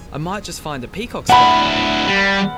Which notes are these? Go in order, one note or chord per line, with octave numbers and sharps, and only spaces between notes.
D2 E4 F#5 B5
G3